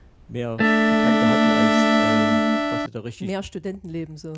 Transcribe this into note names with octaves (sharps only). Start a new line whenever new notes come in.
A3 D4 E5